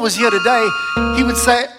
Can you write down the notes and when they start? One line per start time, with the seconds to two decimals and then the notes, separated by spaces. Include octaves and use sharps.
0.19 C#6 D#6 F6 D#7
0.97 C#2 A#3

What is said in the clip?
was here today, he would say,